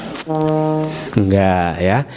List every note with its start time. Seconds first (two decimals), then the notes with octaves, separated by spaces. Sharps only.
0.28 D#3